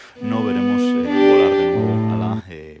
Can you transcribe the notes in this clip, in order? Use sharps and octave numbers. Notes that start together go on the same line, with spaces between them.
B3
D4 G4
A2